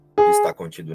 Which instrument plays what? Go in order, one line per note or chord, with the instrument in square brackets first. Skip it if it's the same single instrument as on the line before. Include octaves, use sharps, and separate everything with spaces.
[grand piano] G#4